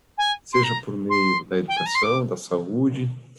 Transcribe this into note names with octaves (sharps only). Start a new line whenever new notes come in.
G#5
C6
A#5
C6
G5
G#5
A#5
C6
D6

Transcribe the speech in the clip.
seja por meio da educação, da saúde,